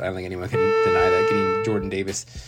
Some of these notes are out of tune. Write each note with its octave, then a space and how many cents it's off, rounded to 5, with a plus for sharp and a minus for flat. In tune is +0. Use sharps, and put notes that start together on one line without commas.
A4 +20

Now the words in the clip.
I don't think anyone can deny that. Getting Jordan Davis